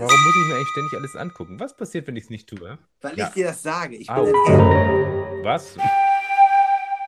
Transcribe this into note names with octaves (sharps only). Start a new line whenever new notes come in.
D#6 B6 D7
G#4
B5
G2 D3 F#3 A3 G4 D#5
F#2 A#4 C5 A#5
C#5 A#6
G4
G5